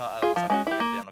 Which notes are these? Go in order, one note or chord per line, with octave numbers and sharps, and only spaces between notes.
F4 G#4
F3
G#3 C#4 F#4
E4 G4
A#3